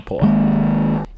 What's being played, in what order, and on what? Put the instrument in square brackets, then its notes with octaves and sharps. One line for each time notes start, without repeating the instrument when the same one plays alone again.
[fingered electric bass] D#3 G#3 A#3